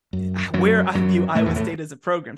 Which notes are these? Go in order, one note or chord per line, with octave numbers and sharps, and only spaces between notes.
F#2
F#2 F#3
F#2 F#3
A2 A3
E2 E3
A2 A3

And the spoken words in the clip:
where I view Iowa State as a program.